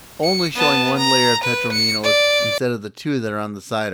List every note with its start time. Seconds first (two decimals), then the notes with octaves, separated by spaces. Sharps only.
0.23 C#7
0.56 B3 A5
0.97 A#5
1.44 B4
1.72 C#7
2.04 D5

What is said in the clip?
only showing one layer of Tetrominos instead of the two that are on the side